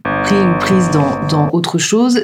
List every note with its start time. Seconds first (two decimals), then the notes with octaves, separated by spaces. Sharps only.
0.05 G1